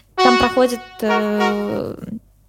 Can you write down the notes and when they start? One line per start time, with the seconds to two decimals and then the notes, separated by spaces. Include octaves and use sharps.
0.18 F#4
1.08 F#4 A#4
1.38 F#4 A#4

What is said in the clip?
там проходит э,